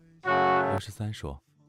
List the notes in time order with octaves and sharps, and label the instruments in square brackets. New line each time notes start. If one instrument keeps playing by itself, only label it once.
[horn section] F#2 C#3 F#3 A3 C#4 F#4